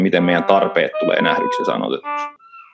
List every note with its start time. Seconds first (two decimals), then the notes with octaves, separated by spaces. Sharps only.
0.18 G3
0.94 D#5
1.19 B4
2.05 D4